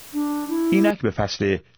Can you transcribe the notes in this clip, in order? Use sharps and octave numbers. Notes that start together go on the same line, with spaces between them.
D4
E4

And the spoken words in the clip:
اینک به فصل